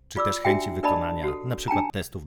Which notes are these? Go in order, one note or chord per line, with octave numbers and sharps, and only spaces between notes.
F4 D5 D6 E6
D4 E4 F#4 E5 G5
D4 A#4 D5 D#5 A5 B5
F#4 A4
D4 G5 A5 A#5